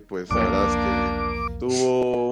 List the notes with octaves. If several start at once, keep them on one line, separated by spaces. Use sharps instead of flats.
B1 E2 F3 A#3 D4 D6